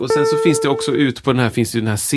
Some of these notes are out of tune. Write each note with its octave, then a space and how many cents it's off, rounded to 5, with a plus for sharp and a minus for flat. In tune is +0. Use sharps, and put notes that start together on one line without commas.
A4 +25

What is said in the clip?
Och sen så finns det också ut på den här, finns ju den här